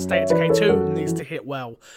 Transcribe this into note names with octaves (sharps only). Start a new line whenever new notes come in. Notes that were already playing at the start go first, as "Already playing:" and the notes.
Already playing: F#2
C#5 E5
E3 B4 D5
A4 C#5
F#2 F#4 A4
E3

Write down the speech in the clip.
State of Decay 2 needs to hit well.